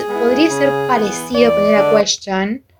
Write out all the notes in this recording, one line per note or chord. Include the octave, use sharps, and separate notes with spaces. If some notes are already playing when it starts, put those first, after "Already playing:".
Already playing: G#4
G#3 B3 E4
C#3
E3 B3
E2 D5
D3 G#3